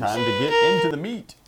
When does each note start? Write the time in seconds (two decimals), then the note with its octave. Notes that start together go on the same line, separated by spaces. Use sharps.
0.16 B4
0.50 A#4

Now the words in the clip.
Time to get into the meat.